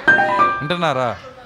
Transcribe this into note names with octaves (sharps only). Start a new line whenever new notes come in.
G6
G5
B5
D6